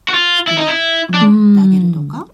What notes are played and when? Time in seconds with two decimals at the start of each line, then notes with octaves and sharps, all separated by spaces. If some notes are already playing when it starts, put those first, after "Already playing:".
0.09 F#4
0.14 F4
0.47 E4
0.57 D#4
0.68 E4
1.14 D4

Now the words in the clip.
しておいて。うん、あげるとか？